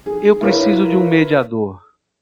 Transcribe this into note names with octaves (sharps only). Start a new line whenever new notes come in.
G#4
E4 F4 A#4 B4 C#5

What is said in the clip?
eu preciso de um mediador.